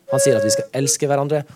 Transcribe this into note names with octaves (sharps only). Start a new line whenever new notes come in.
C#5
A#4